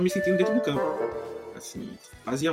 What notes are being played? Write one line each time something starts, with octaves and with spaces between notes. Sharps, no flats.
D5
A3
G3 C5
D#3
A4
A#2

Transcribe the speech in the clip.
me sentindo dentro do campo. Assim, fazia